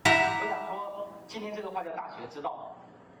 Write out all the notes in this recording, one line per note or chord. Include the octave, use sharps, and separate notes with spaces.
E4 G4 E5 F#5 A#5 B5